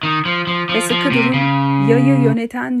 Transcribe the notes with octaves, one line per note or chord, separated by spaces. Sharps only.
D#3
F3
F3
F3
F3
C3
C#3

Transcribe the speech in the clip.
Ve sıkı durun yayı yöneten